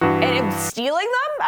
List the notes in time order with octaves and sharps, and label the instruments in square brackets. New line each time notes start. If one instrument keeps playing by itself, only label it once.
[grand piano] G2 E3 F#4